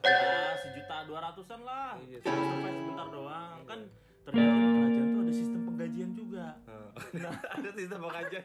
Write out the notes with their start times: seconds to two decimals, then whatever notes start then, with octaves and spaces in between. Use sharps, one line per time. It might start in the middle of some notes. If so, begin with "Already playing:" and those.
0.04 C5 C#5 F#5 G6 A6
2.26 C#3 C#4 E4 G4 A4
4.34 A#3 A#4 D5